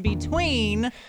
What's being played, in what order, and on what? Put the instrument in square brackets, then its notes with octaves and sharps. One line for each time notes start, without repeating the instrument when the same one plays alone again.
[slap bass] E2 A#2 D#3 D4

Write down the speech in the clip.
between